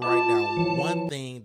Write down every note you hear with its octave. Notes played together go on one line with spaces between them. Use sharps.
F4 D#5 A5 D6
E3 F3 C#5